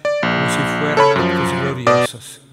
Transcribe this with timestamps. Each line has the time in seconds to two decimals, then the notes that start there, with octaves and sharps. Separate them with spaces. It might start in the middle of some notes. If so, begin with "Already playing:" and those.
0.05 D5
0.23 A#1
0.97 A4 C#5 B5
1.16 F#2 F3
1.87 B2 D5 D6 D#6